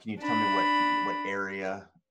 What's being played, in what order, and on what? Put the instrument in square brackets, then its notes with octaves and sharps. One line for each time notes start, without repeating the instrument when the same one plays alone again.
[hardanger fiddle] D4 B5